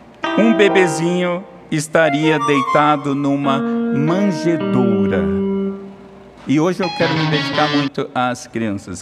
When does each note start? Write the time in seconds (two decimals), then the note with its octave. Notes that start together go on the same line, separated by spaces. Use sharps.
0.24 D#4 E4 G4
0.67 A#4 C5 G5
2.03 F5
2.22 A#4
2.39 D6
2.53 C#6
2.66 C6
3.44 A#3
4.08 D#4
4.60 G3
6.83 G#5
7.01 C#3
7.16 D#3
7.33 C#4
7.53 D3